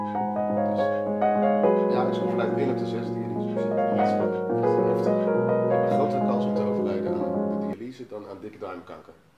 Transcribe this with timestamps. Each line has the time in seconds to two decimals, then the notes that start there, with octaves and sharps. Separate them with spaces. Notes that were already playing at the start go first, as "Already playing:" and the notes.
Already playing: G#2 G#5 B5
0.15 F#5 A#5
0.21 G#2
0.36 D#5 F#5
0.50 G#2
0.57 C#5 F5
0.78 G#3 C#5 F5
1.06 G#3
1.21 D#5 F#5
1.35 G#3
1.42 C#5 F5
1.63 F#3 G#4 B4
1.92 A#2
2.21 F#3
2.50 A#2
2.79 F#3
3.06 A#2
3.36 G#3
3.56 A#4 C#5
3.63 G#3
3.71 D#5
3.77 C#5 F5
3.92 G#2
3.99 D#5 F#5
4.20 F#3 F#4 A#4
4.49 A#2
4.63 G#4 B4
4.78 F#3
5.06 G#3 B4 D#5
5.27 A#4 C#5
5.34 B2
5.49 B4 D#5
5.63 B2
5.70 C#5 F5
5.91 G#2 C#5 F5
6.13 C#5 F5
6.21 G#3
6.34 B4 D#5
6.48 G#2
6.55 G#4 B4
6.77 F#2 D#4 F#4
7.06 F3
7.20 C#4 F4
7.34 G#3